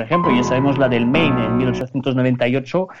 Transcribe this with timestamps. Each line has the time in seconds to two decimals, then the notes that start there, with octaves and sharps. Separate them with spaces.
0.12 C6
0.24 E2 B2 G#3 B5
1.14 B1 A#2 F#3